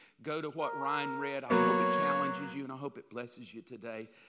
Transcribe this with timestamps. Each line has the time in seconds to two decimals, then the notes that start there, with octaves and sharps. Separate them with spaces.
0.61 A#4
1.50 F#3 A#3 B3 C#5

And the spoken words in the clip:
go to what Ryan read. I hope it challenges you and I hope it blesses you today.